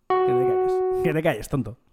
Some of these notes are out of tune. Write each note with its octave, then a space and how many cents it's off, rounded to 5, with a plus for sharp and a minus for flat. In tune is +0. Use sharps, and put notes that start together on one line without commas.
F#4 +5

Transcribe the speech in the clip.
Que te calles. Que te calles, tonto.